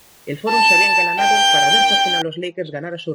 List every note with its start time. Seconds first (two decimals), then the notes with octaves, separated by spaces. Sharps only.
0.49 A5
1.19 G5